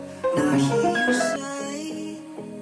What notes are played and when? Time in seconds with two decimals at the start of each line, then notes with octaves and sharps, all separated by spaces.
0.24 C5
0.37 D3
0.52 C#3
0.71 A#4
0.83 F4
0.95 G#6
1.07 B3
1.20 E5